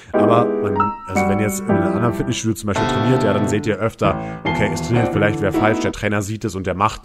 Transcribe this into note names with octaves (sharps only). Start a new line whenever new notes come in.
G#3 B3 D#4 E4 G4
A#5 E6
G3 F#4 C#7
F2 G3 E4 G4
D#2 B2 D3 F3 A3 G4
A1
D#1 E2 G#5 A5 C7 G7
B1 A#2 C4 D5 F#5
D3 E3
A3 B3 D#4 E4 F#4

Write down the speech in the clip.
Aber man, also wenn jetzt in einem anderen Fitnessstudio zum Beispiel trainiert, ja, dann seht ihr öfter, okay, es trainiert vielleicht wer falsch, der Trainer sieht es und der macht